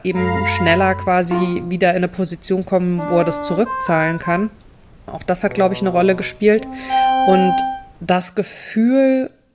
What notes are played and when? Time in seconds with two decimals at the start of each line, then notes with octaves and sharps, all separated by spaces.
0.15 F#2 G#3 A4 F5 A#5 B5
1.31 F4
2.98 D4
3.65 C5
3.86 B4
4.22 C5
5.43 B2
6.57 C4
6.90 G5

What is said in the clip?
eben schneller quasi wieder in eine Position kommen, wo er das zurückzahlen kann. Auch das hat, glaube ich, eine Rolle gespielt. Und das Gefühl,